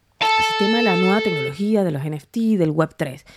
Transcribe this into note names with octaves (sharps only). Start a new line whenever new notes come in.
A4 A5